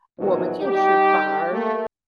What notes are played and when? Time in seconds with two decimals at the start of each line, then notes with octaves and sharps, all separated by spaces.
0.18 A#1 E2 B2 D#3 F#3
0.61 G3 D#4 G4
1.52 A3 A#3